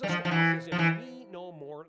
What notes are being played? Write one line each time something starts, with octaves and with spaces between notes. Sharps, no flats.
G3
F3
F3
E3
F3
E3